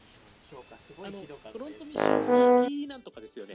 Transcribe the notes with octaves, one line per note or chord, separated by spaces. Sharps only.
G#1
B3